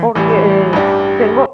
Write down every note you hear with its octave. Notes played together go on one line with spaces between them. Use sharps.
A1 A2 E3 G3
A1 G2 G3 D4 G4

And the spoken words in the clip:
porque tengo